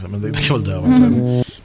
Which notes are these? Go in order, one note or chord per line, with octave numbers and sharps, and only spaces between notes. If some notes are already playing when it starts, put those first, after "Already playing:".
D3
B2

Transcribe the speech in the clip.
så Men det, det kan väl dö av antagligen.